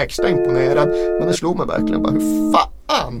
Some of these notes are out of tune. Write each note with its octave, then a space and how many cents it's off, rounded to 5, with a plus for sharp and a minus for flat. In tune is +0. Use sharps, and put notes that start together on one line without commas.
F4 +25 A4 +0 D#5 +0
A3 +0 D#4 +0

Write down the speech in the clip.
extra imponerad. Men det slog mig verkligen bara hur fan